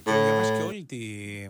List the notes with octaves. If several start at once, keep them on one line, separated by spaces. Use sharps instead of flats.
A2